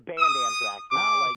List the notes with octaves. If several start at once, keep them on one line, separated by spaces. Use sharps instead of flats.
D#6
D6